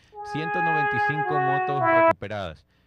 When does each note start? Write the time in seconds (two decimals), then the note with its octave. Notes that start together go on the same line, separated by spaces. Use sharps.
0.15 G#4
1.24 F#4
1.80 E4